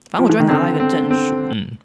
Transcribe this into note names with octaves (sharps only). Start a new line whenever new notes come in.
F3
E3
D#3
D3 C4
C4
C4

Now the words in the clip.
反正我就会拿到一个证书，嗯，